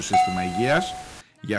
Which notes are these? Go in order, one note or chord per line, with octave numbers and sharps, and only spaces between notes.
F#5